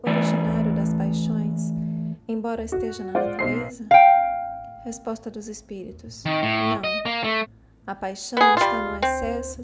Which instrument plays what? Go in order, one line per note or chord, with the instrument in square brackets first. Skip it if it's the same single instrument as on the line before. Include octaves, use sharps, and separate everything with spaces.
[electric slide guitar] E3 A3 D5
[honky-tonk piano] F#4
G#3 F4 C5 D5 F#5
B1 C5 C7
[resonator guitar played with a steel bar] F5 G5
[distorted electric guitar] D#3
A2
D#5
A#3
A3
[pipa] B3 G#4
G3 F4
C4